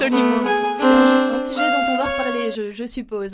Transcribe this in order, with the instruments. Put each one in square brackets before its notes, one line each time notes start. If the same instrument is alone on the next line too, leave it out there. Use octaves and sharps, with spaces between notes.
[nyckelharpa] A3 B3
G#4 G#5
C4 D4
F5
C#5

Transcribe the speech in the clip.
joliment dit. C'est un, un, sujet dont on va reparler, je, je suppose.